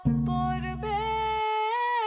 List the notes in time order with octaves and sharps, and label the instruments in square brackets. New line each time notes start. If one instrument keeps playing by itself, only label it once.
[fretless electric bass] C2 D3 A#3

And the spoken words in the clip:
পড়বে